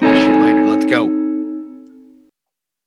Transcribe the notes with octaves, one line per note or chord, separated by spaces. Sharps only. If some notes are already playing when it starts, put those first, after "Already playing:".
C4 D#4 A4 C#5 G#5